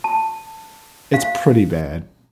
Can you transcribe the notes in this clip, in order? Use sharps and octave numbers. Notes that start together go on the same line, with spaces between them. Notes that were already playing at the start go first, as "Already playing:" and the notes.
A5
F5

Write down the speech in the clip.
It's pretty bad.